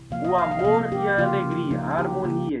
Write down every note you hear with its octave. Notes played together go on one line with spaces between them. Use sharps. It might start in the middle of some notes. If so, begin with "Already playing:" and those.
C3 F3 A#3 F5
D#5
F5
F5
D#5
C3 F3 A#3 F5
G4
C#3 F3 A#3 F4
C#3 F3 A#3 D#4
G4
C#3 F3 A#3